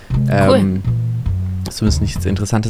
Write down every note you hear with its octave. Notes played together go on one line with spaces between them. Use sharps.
C3 G#3
D3 C4
A#2 E3
F#2 F#3
D#2 C#3
F2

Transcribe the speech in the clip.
Ähm, Zumindest nichts Interessantes.